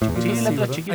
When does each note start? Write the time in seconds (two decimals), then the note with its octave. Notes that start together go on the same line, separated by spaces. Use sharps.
0.02 A2
0.09 E2
0.16 A#2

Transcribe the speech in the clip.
Chiquitas? Sí, Letras Chiquitas.